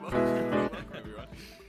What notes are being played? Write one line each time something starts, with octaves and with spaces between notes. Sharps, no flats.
B2 G#3 B3 E4
B2 G#3 D4